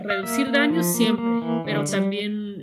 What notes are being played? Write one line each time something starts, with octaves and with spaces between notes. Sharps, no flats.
F5
A#3 E5
A#3
F3
A#3
A#3
E3
D3
G3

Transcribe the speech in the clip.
reducir daños siempre, pero también